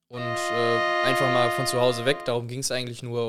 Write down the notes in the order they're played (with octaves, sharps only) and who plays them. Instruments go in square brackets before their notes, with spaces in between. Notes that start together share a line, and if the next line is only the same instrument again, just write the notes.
[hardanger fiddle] F4 D#5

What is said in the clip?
Und äh, einfach mal von zu Hause weg, darum ging es eigentlich nur.